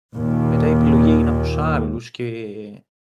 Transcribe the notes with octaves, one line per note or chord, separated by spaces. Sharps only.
D#2 A#2